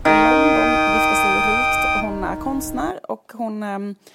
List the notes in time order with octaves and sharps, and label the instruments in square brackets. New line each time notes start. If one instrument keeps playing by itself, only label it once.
[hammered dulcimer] D#3 [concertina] G5 D#6